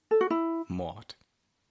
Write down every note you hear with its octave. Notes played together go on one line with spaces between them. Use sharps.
A4
F#4
E4